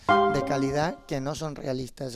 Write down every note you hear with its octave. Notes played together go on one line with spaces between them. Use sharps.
G#2 G4 F5 C6
C#4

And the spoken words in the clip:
de, calidad que no son realistas.